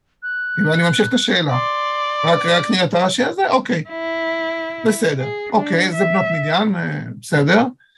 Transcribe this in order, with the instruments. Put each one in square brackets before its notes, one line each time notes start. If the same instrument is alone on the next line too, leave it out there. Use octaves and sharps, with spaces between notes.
[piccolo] F#6
[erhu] D5 [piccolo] C6
[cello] E4
G#4
D4
E5